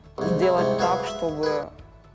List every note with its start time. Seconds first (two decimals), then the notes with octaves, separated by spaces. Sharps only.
0.18 C2 G#2
0.42 E4
0.57 C2 G#2 C3
0.79 F#4 G#4 B4 E5 F5
1.07 E5
1.43 G#4 B4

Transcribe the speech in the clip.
сделать так, чтобы